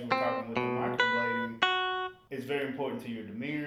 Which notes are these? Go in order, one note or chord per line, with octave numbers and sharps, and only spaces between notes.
C4
B2
B4
F#4